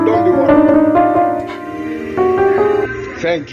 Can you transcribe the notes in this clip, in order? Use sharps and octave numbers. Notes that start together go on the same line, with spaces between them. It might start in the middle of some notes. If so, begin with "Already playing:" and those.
Already playing: D4 E4
F4
C#4
D4
D#4
D4
D#4
F4
F4
F#4
G4
G#4